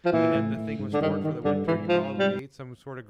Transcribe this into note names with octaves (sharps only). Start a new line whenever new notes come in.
F3
A#2 E3
A2
A2
G#2
D3
G2 D#3
D#3
G2 D3
G#2 E3
F3
G3